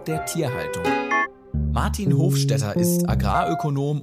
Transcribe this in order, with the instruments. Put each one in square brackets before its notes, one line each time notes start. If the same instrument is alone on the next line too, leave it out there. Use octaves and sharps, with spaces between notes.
[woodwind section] B2 F5
B4
[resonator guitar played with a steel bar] B3 C#4 G#4
[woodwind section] E4 [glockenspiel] C#6 A6 C7
[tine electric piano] D2
C#3
F3
C2
F5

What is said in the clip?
der Tierhaltung. Martin Hofstetter ist Agrarökonom